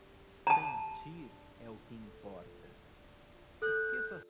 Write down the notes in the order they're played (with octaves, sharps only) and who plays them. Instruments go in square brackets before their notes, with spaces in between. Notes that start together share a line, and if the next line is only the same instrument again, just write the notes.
[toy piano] A5 A#5
[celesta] A4 G6 [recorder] F#6